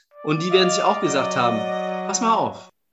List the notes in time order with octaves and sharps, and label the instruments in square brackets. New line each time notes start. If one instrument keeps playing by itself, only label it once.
[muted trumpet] D5
[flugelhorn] D#5 [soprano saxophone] F5
[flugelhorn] F#3 [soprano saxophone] D#5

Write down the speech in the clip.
Und die werden sich auch gesagt haben: Pass mal auf,